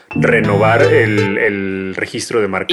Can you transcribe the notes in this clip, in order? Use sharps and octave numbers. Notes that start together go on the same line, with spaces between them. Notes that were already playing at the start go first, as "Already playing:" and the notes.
D#2 E7
A2 E3
G4 A4
A4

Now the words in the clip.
renovar el, registro de marca.